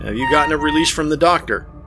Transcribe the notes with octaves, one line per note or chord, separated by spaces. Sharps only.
A#5
A#5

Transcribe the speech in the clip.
Have you gotten a release from the doctor?